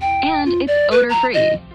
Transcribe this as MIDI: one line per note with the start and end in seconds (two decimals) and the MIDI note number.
0.01 0.43 79
0.45 0.61 65
0.67 0.88 74
0.91 1.03 71
1.10 1.26 82
1.34 1.52 75